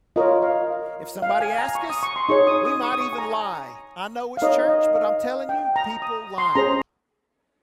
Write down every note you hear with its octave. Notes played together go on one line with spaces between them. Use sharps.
F4 A#4 C#5 D#5
F5
F5
G#5
A#5
C#6
D#6
C#6
C6
D#4 G#4 C#5 C#6
D#6
D#6
C#6
D#6
C#6
G#5
A#5
F5
D#4 A#4 C#5 D#5
D#5
F5
G5
A#5
D#6
C6
C#4 G#4 C5 A#5